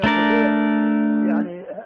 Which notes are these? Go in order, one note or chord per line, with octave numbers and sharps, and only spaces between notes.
A3 D4 A#4 D5